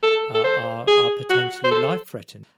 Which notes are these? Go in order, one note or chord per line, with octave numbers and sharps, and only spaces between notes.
A4
A4
C5
G#4
F#4
C5
A4